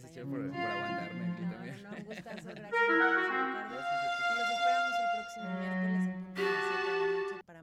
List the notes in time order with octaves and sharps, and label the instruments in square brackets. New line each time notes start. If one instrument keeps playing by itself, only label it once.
[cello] C#3
F4 F5
F3
[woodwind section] A#4
E4
F#5
F#4
C4
[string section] F5
F#3
[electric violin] F#4 A5 [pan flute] G4